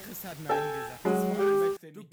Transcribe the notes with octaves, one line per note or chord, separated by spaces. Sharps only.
A4 G5 G#5
F#3 G#3
G4